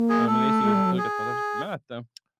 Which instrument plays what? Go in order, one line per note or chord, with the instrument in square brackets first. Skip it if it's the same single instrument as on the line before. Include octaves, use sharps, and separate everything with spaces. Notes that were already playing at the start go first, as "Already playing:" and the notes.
Already playing: [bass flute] A#3
[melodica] G#4
[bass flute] A3 [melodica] A4
[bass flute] G#3
G3
F#3
[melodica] G#4